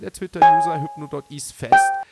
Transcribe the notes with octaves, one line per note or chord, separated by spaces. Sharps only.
G#5
G5